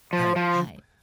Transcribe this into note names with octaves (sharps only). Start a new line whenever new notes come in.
F3
F3